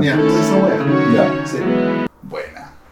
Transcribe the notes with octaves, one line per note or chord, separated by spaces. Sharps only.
D#3 A3 C#4 E4 A4
C#3
D#3 F#3 C#4 F#4 C#5
E3 F#3 G#3 B3